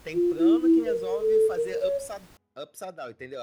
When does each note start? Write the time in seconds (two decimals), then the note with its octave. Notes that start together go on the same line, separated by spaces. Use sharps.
0.14 F4
0.38 E4
0.61 E4
0.85 B4
0.90 A#4
1.21 A4
1.56 A#4
1.80 C#5